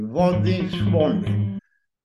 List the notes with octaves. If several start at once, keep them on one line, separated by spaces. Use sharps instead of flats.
F3
G#2 F#3
F3
F#3
F3
G#2
F#3
F3
G#2 G3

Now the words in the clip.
wody słone.